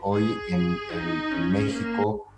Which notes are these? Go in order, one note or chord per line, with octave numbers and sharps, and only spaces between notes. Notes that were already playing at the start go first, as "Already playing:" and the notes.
G#4
D#4
C#4
A#3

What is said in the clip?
hoy en, en, en, México